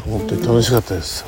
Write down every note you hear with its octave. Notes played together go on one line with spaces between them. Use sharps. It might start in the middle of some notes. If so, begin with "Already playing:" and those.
A3
F3
F3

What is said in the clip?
本当に楽しかったです。